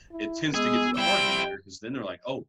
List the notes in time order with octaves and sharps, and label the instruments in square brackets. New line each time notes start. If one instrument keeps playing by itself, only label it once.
[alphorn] E4
[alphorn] G#3 [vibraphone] B3 E6 [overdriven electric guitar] G#4
[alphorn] G3 [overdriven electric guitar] C4 E4 [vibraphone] G4 [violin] G5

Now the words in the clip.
it tends to get to the heart of the matter because then they're like, oh